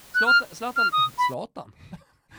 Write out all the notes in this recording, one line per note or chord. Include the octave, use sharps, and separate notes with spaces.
F#6
F6
F6
D#6
B5